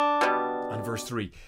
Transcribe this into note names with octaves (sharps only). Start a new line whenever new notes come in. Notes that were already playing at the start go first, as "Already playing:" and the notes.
Already playing: D4
B2 G3 B3